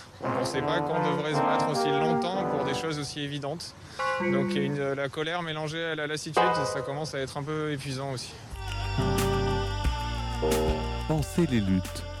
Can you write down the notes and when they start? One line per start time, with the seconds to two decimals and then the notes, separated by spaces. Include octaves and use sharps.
0.22 C#2 C4 C5
0.52 E2 D3
0.90 F3 A#4 B4
1.32 D3 D#3 A#3 C4 D#4 A4
1.73 A#3 G4
2.33 B1 F2 D3 G3 B3
3.99 C5 G#5 C6 C#6 F#6 B6
4.20 G3 F4 B6 C#7
6.37 G#4 B4 C5 D#5 F#5
8.98 C3 F#3 A3 G4
10.42 D#2